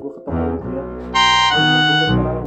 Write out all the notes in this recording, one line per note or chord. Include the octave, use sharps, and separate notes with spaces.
E2
B1
G5 A#5 C6
D#3 F#5
B1